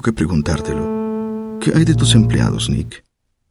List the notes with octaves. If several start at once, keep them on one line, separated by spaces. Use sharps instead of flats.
A3
A#1